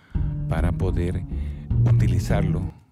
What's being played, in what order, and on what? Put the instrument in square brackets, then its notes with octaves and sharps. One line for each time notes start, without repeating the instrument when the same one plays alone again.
[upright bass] D3
D#3
C#3
D2
A#2
G#3
D#3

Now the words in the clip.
para poder utilizarlo